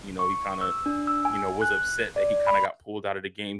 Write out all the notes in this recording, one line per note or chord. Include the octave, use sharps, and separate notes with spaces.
C#6
E6
D4
E6
G#5
F#6
D5
B5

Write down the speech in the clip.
You know, he kind of, you know, was upset that he kind of got pulled out of the game.